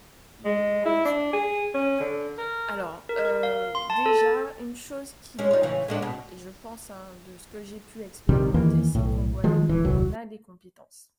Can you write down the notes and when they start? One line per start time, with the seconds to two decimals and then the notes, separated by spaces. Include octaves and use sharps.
0.45 G#3
0.86 E4
1.05 D4
1.33 G#4
1.74 C#4
2.00 D3
2.38 A#4
3.09 A#4
3.25 A#4
3.43 F5
3.75 C6
3.90 A5
4.06 A4
4.19 A6
5.39 G#3 C#4
5.51 D#4 F4
5.63 A2 C#3 E3
5.88 A2 G#3 D4
6.02 B2
8.29 A#1 C3 D#3 G3
8.54 E2 D#3 E3 A#3
8.95 B1 A2
9.44 D#3 F3 G#3
9.69 D1 E3
9.84 D#1 C2 F#3